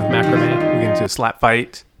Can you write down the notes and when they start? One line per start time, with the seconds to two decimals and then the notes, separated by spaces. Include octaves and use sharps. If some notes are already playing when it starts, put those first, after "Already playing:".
Already playing: F2 D#4
0.11 G4
0.23 D#3 G3
0.36 F4
0.51 F4
0.60 F2 D#4
0.85 D#4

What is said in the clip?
with macrame. We get into a slap fight.